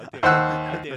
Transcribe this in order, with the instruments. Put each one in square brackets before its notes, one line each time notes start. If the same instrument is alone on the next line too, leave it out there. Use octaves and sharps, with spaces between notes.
[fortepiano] D#2 C5 F#5 E6 F#6